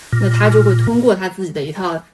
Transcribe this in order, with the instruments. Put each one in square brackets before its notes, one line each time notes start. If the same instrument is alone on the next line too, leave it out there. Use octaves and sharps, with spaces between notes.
[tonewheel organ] A#2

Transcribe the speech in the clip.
那他就会通过他自己的一套。